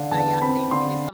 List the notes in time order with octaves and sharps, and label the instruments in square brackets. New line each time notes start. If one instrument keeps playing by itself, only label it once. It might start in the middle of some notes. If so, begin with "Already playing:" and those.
Already playing: [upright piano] D3 [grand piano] F5
[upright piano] E2 [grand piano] A5
[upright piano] C4 [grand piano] B5
[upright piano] D3 [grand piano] C6